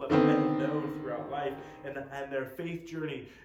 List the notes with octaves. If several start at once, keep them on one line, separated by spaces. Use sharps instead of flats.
D3 D#3 B3 C4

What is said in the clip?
that I have known throughout life, and and their faith journey